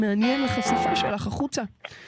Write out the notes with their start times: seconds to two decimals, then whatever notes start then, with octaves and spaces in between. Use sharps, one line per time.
0.23 C5 F#5
0.65 E2 F3 A3 G5